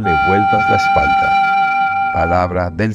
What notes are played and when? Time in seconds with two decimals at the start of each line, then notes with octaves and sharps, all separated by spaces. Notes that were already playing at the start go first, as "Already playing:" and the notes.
0.03 G5 F6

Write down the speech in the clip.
le vuelvas la espalda. Palabra del